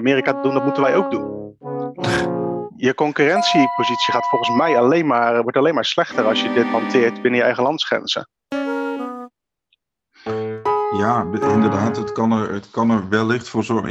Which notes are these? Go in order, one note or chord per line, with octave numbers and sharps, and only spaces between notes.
C#4
C#2 G#2
C#3 B3
A#2 C#3 F3 F#3
G#4
F5 B5
G#3 B3 C4 D4 D#4 G4
C#4 D5
A#4
B3
A2
G#4 B5
G#2 C#3 G#4